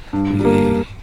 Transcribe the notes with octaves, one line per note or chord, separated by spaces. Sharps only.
G2
G3 A#3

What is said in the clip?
eh,